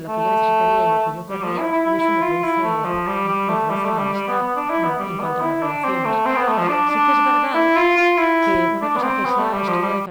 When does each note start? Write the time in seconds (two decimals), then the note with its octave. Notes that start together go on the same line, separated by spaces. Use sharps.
0.09 A3
1.30 G3
1.43 F3
1.58 E4
1.72 E4
1.87 E4
2.00 E4
2.22 F4
2.43 E4
2.64 A3
2.85 F3
3.07 G3
3.28 G3
3.49 A3
3.70 G3
3.85 A3
3.98 G3
4.13 G3
4.28 B3
4.42 B3
4.56 D4
4.70 E4
4.84 B3
4.99 G3
5.20 B3
5.41 E4
5.62 D4
5.84 C4
6.05 A3
6.26 C4
6.36 B3
6.48 A3
6.58 F3
6.68 D4
6.90 D4
7.54 E4
7.76 F4
7.97 F4
8.17 E4
8.82 D4
8.96 B3
9.03 C4
9.25 B3
9.39 A3
9.53 G3
9.68 F3
9.82 G3